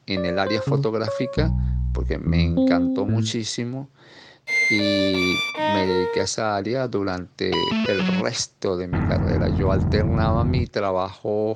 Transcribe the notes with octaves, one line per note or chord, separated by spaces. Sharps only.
D5
C5
C#3
C#5
B1
E2
C4
A2
C7
D5
D6
D#4
A#4
B5
A3
B4
F#3
F#1 E2 G#2